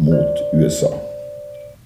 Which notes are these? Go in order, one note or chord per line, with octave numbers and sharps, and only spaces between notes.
C5 D5